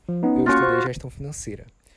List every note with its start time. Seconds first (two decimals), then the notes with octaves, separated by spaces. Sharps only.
0.09 F3
0.23 B3 C#4 D#4
0.46 A#3 C#4 F4 F#4 C#6
0.62 C5